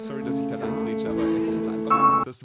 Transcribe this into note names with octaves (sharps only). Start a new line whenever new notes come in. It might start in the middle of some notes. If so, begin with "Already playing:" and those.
Already playing: A3
C#3
A3
E3
A3
C#2 C#6 E6